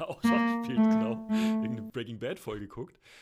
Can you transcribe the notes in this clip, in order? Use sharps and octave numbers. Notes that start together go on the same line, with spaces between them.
A#3
A3
A3